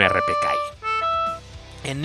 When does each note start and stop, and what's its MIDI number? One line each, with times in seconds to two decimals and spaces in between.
0.02 0.67 74
0.84 0.98 69
1.02 1.33 76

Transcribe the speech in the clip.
el RPKI. En